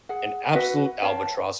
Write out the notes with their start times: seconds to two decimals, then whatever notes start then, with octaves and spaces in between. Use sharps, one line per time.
0.09 G#4 F#5
0.55 F#4 B4 E5 F#5
1.02 C#5 F5 G5 A5